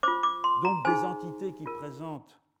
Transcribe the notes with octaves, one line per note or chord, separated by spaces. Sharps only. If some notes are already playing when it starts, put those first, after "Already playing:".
F4 C5 D6
D6
C6
A#5
D#4 G#4 C5 G#5
F4 A#4